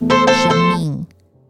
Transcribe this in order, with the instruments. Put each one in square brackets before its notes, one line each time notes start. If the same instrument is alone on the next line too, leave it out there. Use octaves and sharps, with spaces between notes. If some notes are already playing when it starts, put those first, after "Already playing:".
Already playing: [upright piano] E2 B2 A3
[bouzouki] A4 C5
A4 C5
A4 C5